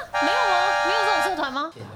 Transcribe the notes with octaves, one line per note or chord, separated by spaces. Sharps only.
D5 F5 G5 G#5 A#5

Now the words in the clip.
没有吗？没有这种社团吗